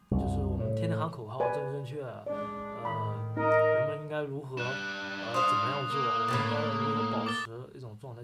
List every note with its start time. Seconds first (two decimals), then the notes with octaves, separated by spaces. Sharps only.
0.11 C2 F#2
0.59 A2
1.40 B4 D5 G#5
2.26 G#3 D4 D5
2.85 A2 D#3 B5
3.37 D#4 A#4 D#5
4.57 G3 D4 F#6 E7
5.34 C5 F5 D#6
5.90 A#3
6.28 A2 C#3 A3
7.26 D6 A6 G7